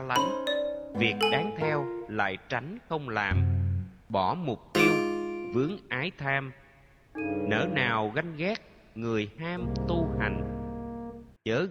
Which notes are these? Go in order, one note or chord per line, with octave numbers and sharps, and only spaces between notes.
C#4 D#4 C5 B5
D5
G#2 B3
A4 G#5
F4 A#4
F#2 C3
G#2 F4 D6
G2 C#3 D#4 A4 D#7
C2 G#2 A#3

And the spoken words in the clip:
lánh, việc đáng theo lại tránh không làm, bỏ mục tiêu, vướng ái tham. Nỡ nào ganh ghét người ham tu hành chớ